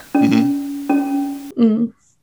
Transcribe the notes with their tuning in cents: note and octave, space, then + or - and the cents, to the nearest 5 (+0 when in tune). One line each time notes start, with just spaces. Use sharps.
C#4 +30
C#4 +20